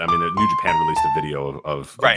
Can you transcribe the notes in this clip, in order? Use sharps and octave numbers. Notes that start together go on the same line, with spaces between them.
D6
C6
A#5
A5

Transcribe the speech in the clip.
I mean, New Japan released a video of, of, Right.